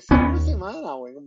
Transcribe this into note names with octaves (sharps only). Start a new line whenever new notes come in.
D#2 B3 C#4